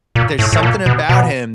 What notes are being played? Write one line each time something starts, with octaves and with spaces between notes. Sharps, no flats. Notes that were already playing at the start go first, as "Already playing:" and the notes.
A#2
A2
A2
A#2
B2
B2